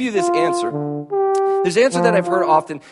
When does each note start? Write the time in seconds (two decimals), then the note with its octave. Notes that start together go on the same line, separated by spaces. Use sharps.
0.17 F4
0.71 D3
1.12 G4
1.93 F3
2.25 F4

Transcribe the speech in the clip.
you this answer. This answer that I've heard often